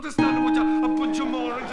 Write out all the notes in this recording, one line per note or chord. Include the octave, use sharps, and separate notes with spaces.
D#4 G#5